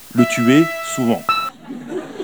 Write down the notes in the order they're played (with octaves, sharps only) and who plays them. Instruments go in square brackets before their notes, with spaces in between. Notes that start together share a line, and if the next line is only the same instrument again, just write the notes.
[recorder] E5
[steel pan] E6